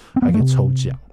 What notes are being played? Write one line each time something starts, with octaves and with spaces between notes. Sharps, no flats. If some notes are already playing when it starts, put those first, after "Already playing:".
C4
B3
F3
A3
C3